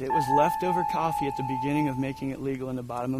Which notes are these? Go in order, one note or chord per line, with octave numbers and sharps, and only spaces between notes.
G#5 A5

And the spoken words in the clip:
It was leftover coffee at the beginning of making it legal in the bottom of